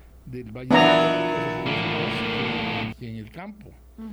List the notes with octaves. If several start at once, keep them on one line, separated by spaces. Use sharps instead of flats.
A#2 E3 F#3 B3 D4 E4 E5 A#5
A2 A#3